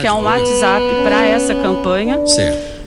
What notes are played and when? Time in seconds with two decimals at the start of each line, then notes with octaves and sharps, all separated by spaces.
0.18 B3
0.98 C#4
2.05 D4